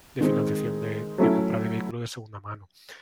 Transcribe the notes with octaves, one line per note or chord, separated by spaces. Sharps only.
D#3 G#3 C4 D#4
F#3 A3 C#4 E4